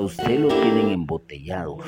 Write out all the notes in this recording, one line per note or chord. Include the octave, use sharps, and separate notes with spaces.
A3 A#3 F#4 F#5
A#3 D4 E4 G4 A4 A#4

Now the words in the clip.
usted lo tienen embotellado,